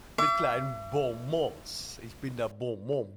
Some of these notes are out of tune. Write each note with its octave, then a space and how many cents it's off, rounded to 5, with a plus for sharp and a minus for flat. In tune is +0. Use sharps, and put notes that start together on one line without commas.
E5 +40 D6 -40